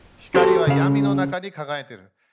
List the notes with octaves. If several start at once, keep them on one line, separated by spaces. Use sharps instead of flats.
F#4 G4 A4 C5
C#3 F5